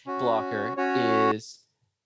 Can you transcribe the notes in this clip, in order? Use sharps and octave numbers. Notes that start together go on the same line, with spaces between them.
C#4 F#4
C#4 F#4 C#5